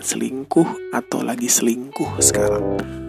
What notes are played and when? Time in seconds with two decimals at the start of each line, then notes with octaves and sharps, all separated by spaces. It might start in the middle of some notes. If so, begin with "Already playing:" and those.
2.18 C#2
2.33 G#2
2.60 G2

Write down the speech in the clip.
selingkuh atau lagi selingkuh sekarang